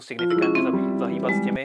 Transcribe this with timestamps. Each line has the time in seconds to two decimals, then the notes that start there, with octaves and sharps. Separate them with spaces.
0.19 F3 F4
0.30 E4
0.36 G#3
0.42 C#4
0.55 C4 E4
0.73 G3
0.92 E4
1.10 E3
1.28 G3 G#3